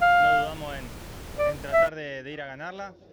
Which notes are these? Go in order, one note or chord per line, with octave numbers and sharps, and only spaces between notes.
F5
D5
E5